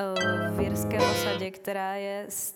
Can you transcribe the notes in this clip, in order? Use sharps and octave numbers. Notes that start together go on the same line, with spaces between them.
G#2 E5 G6
E2
F3 B4